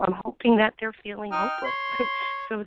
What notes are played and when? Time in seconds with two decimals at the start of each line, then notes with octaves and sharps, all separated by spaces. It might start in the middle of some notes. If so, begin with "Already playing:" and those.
1.32 D#4 G5 F6
1.65 C#5 C6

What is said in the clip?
I'm hoping that they're feeling hopeless so